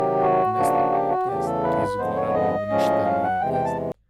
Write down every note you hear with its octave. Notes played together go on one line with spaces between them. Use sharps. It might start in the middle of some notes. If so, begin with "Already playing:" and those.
Already playing: C3 D#3 F#3 G4
F#4
C#3 F3 A#3 D4
G4
F#4
E2 C#3 E3 A3 G4
A4
B4
F2 D3 F3 G#3 B3 C5
C#5
D#5
A2 F3 G#3 C#4
F5
F#5
E2 C3 E3 G#3 G5
G5
A5